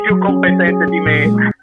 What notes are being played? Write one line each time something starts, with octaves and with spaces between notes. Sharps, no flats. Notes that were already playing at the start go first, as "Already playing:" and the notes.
Already playing: G#4
F#3
C#4
F#3
G#4
G#4
A#2
G#3